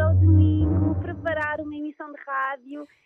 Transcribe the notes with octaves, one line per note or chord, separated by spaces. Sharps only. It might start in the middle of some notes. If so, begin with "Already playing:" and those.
Already playing: F#2
E2
F#2
G2